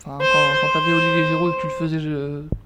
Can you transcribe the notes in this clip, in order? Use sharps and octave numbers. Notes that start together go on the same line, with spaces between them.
C5
C5